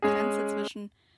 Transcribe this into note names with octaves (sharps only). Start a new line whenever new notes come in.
G#3 C#4 G#4